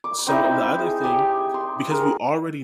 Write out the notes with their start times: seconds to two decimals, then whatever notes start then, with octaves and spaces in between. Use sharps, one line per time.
0.04 D6
0.27 C4 D#4 E4 E5
0.79 G#4
1.04 G4 G5 G#5
1.54 C6
1.89 G#4 A#4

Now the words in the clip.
some the other thing, because we already